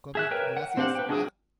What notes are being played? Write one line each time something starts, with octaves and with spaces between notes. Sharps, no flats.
G#4 E5 F#6
A#4 B4 C#5 E5 G5
F#5
C4 D4 G4 F5 F#5
B4 G5
G#3 D4 F#4 G#4 D#6